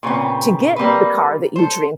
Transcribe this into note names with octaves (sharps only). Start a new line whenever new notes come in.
A#2 C#3 B3 C4
G3 A#3 C4 B4
A4 C5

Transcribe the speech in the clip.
to get the car that you dream